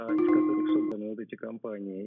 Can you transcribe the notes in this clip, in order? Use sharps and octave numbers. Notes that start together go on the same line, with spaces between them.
D#4
F4
D#4
D#4